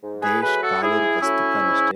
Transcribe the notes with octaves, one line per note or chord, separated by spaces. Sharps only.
G#2
G#4 B4
F#3 A3 G#4 B4
F#4 A4
G#2 E4 G#4
F#3 A3 C#4 E4
G#2